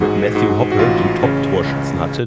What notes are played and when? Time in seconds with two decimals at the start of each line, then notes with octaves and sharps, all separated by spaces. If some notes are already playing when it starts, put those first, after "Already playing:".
Already playing: A1 G#2 F#4 G#4
0.35 G#2 F#4
0.72 F#4
0.79 A1 F4
1.23 C#3 C#4
1.65 C#2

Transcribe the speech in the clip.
mit Matthew Hoppe den Top-Torschützen hatte,